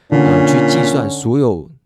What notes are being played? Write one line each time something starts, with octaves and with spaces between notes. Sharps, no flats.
A#2 D3 C#4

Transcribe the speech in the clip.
嗯去计算所有。